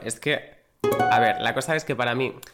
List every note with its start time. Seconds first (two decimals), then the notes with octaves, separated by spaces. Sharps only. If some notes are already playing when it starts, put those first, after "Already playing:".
0.84 G#4
0.92 C#5
0.99 F#5